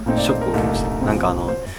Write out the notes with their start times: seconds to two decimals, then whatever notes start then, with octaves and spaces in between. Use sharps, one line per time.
0.06 A#2 A3 C4 D#4
0.18 D5
0.29 C5
0.41 A#4
0.53 C2 A#2 A3 D#4
1.01 C2 A#2 F3 C4
1.48 C5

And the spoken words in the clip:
ショックを受けました。なんかあの